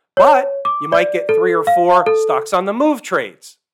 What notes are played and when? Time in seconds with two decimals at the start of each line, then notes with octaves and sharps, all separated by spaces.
0.17 C#5
0.65 D6
0.92 D5
1.29 A4
1.67 F5
2.06 A4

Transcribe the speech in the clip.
But you might get three or four stocks on the move trades.